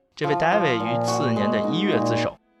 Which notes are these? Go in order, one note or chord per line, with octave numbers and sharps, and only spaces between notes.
F3
F3
A#2
F#4
G#3
D#4
A#2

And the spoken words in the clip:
这位 David 于次年的一月自首。